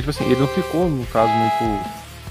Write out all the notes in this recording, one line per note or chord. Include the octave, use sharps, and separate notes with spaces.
G4 C5
G#4 E5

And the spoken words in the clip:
tipo assim, ele não ficou, no caso, muito.